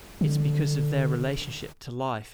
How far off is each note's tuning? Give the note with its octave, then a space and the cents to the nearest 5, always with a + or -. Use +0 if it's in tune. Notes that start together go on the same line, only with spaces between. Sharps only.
D3 +5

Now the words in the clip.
it's because of their relationship to life.